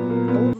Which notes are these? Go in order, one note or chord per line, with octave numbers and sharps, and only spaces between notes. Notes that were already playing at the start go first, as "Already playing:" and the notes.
Already playing: A#2 F#3 B3
A#3
A#2 B3